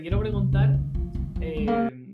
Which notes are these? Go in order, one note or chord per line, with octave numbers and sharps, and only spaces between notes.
A#2
C3
C#3
D#3
F3
D#3
F3
G#3
A#3